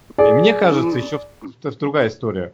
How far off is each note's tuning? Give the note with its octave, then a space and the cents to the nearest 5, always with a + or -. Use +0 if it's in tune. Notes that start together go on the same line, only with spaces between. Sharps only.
G#4 +20 D5 -10